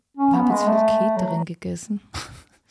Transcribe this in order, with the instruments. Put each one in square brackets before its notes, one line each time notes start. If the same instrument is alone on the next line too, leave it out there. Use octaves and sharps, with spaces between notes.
[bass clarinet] C#4
B3
G#3
A3
F#3